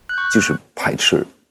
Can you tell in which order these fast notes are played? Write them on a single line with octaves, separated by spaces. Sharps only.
F#6 G6 C#6